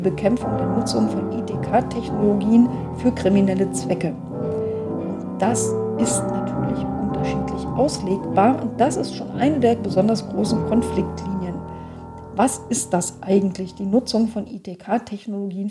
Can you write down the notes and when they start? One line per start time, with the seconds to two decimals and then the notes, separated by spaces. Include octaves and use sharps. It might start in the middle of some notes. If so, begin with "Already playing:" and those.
Already playing: D2 D3 A3
0.41 B1 A2 G3 C4 F#4
0.97 G2 F#3 A3 E4
1.52 D2 C3 F#3
2.08 E2 D3 F#3 C4 F#4
2.63 E1 E2 B2
3.20 C3 F#3 C4 F#4
3.75 F#2 E3 B3
4.31 A1 G2 E3 A3
4.86 F#2 F#3 B3 E4
5.42 A2 F#3 A3
5.97 B1 B2 G3 D4
6.53 E1 D2 C3 G3 D4
7.09 D2 D3 G3 C4
7.64 E1 E2 D3
8.20 A2 E3 B3 E4
8.75 C2 B2 G3 B3 E4
9.32 G1 G2 D3 F#3
9.87 G1 G2 D3
10.42 E1 E2 B2 A3